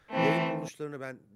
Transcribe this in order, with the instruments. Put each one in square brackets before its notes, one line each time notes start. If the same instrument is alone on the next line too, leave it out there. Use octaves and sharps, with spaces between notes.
[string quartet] E3 A3 C4